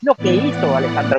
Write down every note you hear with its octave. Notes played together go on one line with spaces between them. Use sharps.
A2 E3 B3 D5
F#5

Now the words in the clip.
lo que hizo Alejandra